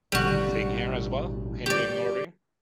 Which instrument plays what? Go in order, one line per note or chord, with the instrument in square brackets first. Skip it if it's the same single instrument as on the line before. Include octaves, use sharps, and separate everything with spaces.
[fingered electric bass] A1 B2 D3 [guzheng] G3 F#4
[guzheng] G4 D5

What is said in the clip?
thing here as well hindering ordering?